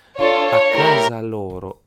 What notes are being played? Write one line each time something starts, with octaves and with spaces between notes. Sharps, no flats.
D4 F4 A4 C#5
C#5
A3 E4 G4 A#4